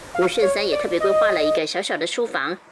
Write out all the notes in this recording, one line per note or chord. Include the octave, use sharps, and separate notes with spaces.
F5
C#5
D5
D#5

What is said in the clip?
吴炫三也特别规划了一个小小的书房。